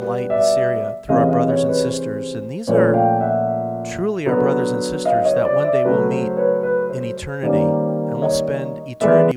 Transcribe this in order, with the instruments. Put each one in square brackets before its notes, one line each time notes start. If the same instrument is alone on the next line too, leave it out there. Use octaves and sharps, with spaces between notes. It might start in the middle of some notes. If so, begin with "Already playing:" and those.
Already playing: [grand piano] B2 G3 B3
D5 E5
C3 E3 G#3 C#4 D#5 F5
D#5 F5
C#5 D#5
B4 C#5
C5
A#2 F3 A3 C#4 B4 C#5
F5 G5
E5 F#5
D3 F#3 B3
D#5 F5
C#5 D#5
C5 D5
D5 E5
C#3 F#3 A3 C#4 B4
C5
B4 C#5
B4
C5
C5
D#3 G3 A#3 C#4 C5 D5
C#5 D#5
E3 G#3 B3 D5 E5